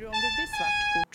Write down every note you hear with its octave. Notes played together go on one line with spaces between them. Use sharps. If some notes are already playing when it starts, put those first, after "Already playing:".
A5
G#5